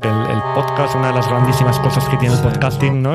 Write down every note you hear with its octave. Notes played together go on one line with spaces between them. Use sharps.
G#4 C#5 D#5 F#5
C3
B1 C#3
G#1 F6
F#3 B5 C7